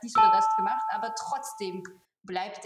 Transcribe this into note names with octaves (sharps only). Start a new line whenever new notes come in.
A5 E6